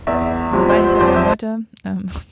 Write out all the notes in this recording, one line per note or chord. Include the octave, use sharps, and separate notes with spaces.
E2 D5 E5
C3 F3 G#3
C5 D5
F2 C5 D5
E5